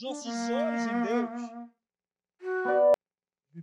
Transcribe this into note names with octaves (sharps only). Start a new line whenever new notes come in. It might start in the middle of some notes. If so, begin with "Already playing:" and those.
D4
A#3
F#4
B3 D5